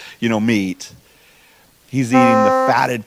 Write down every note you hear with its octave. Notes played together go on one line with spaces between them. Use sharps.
C4